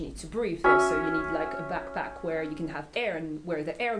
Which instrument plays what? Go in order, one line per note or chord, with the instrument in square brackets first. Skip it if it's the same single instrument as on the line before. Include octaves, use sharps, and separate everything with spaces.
[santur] C#4 E5 [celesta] F#4